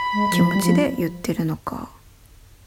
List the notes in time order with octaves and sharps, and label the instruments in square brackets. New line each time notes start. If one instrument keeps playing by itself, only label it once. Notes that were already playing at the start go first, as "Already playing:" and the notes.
Already playing: [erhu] B5
[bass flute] G#3
F3
G3
F3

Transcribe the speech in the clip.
気持ちで言ってるのか